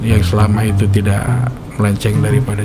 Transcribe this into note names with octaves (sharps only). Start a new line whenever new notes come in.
F2
G2
A2
G2
B2
D3
C3